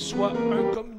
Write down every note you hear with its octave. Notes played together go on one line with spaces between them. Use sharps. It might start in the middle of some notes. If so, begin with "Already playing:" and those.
Already playing: F2 C#3 E3 G#3
B3 B4
A#3 A#4
G3 G4